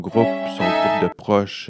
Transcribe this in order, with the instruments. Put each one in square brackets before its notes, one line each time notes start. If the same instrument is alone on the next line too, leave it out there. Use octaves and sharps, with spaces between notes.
[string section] G3 C#4 E5
D#4 A4 E5 G#5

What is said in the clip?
groupe, son groupe de proches,